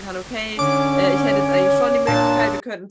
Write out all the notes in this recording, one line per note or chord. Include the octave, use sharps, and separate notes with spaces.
D3 C#4 C#5 D6
A#2 D4 A5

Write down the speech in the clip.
kann, okay, äh, ich hätte jetzt eigentlich schon die Möglichkeit, wir könnten